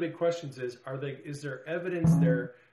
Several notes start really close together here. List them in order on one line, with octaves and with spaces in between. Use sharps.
E3 A3 F3 C#4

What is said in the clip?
big questions is: Are they? Is there evidence there